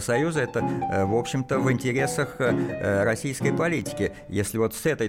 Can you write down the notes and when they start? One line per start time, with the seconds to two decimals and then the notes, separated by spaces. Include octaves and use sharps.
0.11 E2 G#5
0.35 A5
0.48 A5
0.59 C3 F3 G#3 C#4 G#5
0.81 G5
1.05 E2
1.52 C3 F3 G#3 C#4
1.99 E2 F#5
2.22 F5
2.45 C3 F3 G#3 C#4 E5
2.69 D#5
2.92 E2
3.40 C3 F3 G#3 C#4
3.86 D3 D5